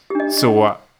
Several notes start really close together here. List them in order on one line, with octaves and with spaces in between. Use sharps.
G4 D4 D#5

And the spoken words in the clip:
så